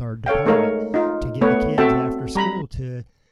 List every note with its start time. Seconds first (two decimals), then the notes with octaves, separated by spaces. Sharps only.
0.26 A4 C#5 F5 G5
0.46 G#3 A3 D#4 A#4 C#5 F5
0.94 D#4 F4
1.41 A3 B3 B4 C#5
1.78 C4 F#4 A4 E5 G5 A5
2.35 G3 A#5 B5